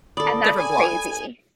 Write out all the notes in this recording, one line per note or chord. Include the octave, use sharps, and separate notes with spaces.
A4 D5 B5 D#6
G#5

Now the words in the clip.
and that's Different blondes. crazy.